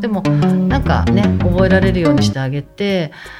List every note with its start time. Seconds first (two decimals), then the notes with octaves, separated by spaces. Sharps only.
0.25 D3
0.42 F#3
0.70 D1
0.86 E2
1.07 A#2
1.23 F#2
1.40 G1
1.58 A#1
1.70 F#2
1.82 A#1
2.05 D4
2.18 G#2